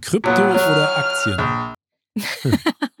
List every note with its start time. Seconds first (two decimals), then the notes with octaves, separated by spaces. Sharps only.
0.24 A#2 F#3 B3
0.54 F#3 F6
1.38 A#1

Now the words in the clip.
Krypto oder Aktien?